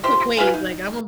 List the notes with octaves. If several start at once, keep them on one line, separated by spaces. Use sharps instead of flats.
F4 G4 C5 C6
F4 B4 F5 G#5
D#4